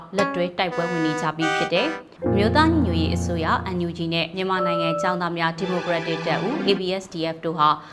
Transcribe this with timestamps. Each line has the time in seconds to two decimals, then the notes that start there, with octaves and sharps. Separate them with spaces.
0.19 C#4
0.71 B3
1.41 G4 D#5 F#5
1.75 G3 B3
2.22 F2 A#2 F4 C5
4.56 D5 E6
5.54 E3 G4 B4 G#5 A5 D6
6.41 G3 B3 C#4 F4 G4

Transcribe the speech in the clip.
လက်တွဲတိုက်ပွဲဝင်နေကြပြီးဖြစ်တယ်။ အမျိုးသားညီညွတ်ရေးအစိုးရ NUG နဲ့မြန်မာနိုင်ငံចောင်းသားများဒီမိုကရက်တစ်တပ်ဦး ABSDF တို့ဟာ